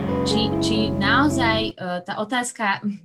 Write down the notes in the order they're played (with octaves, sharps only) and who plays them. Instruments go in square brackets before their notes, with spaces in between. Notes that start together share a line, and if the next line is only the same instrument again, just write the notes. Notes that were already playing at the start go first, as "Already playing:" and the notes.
Already playing: [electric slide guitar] F#2 C#3 G#3
[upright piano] B4
G#4
E4
C#4
C#4
E4
E4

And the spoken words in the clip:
Či, či naozaj uh, tá otázka